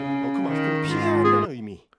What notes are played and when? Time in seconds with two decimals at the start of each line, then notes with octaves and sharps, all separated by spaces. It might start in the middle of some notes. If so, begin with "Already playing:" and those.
Already playing: C#3
0.47 D#3
0.89 G#2 F4
1.24 G#4